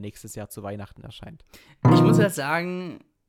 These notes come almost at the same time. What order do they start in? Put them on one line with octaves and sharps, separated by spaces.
B2 D#3 F3